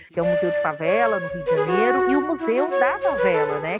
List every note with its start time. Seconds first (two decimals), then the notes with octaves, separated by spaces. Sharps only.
0.22 D5
0.84 C#5
1.47 B4
1.56 G#4
1.67 F#4
2.40 E4
2.55 F#4
2.71 C#5
3.02 C#5
3.18 B4
3.33 A4
3.48 G#4